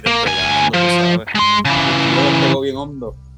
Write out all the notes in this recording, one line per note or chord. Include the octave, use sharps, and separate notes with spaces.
A#3
D2 G#5
F3
G#3 C6
C#3 E3